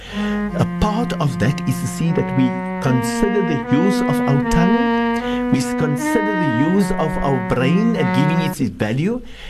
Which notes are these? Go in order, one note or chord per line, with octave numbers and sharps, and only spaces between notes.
G#3
F3
F3
F#3
A#3
B3
A#3
B3
B3
D#4
F#3
F3
F#3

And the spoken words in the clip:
a part of that is to see that we consider the use of our tongue, we consider the use of our brain and giving it its value,